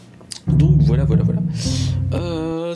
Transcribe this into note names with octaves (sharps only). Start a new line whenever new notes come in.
G#1 C#2 D3 E3
A#2 D#3 F3
F#1 C2 C4